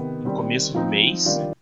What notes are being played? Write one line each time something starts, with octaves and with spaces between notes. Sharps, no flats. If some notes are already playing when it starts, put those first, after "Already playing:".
Already playing: C3 D#3 B3
D#3 G3 C4
F3 C4 D#4
D#3 G3 D4 F4